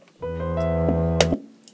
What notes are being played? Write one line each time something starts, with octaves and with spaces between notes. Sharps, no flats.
E2 B4
C5
E5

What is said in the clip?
So